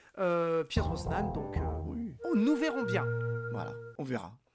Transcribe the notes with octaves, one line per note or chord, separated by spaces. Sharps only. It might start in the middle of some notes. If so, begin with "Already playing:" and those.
D#2
F3
E1
G2
D#2
A#4
A#2